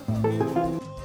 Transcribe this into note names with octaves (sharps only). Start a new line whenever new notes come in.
A2
E3 A4
C3 G#4
E3 F4